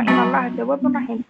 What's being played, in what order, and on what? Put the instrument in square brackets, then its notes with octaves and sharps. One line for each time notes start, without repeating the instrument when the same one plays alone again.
[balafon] F#3 G3 B3 F#4 A#5 C#6